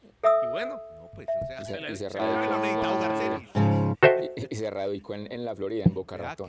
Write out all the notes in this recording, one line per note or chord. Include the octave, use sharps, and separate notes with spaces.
A4 E5 D#6 E6
E5
A2
G#2 C#3 F3
F#4 A4 C5 D#5 E5 G5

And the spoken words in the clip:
Y bueno, No, pues, o sea, Y se- le- y se radicó. con Y, y se radicó en, en la Florida, en Boca Vea, Ratón.